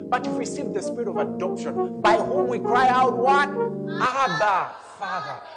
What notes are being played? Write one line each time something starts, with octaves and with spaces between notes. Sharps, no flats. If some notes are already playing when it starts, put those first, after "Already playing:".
Already playing: G#1 F#2 D#3 G#3
C#4
A2 F3 A#3 D4
G#4
G4
F#4
C2 B2 F#3 A#3 F4
F#4
G#4
D2 D3 G3 F#4
A#4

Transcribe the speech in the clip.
But you've received the spirit of adoption, by whom we cry out, what? Abba, Father.